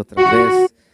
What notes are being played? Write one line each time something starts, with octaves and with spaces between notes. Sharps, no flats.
F#4